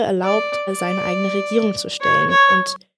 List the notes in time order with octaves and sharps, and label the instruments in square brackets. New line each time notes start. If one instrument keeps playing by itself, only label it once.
[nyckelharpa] D5
D5
C#5
C#5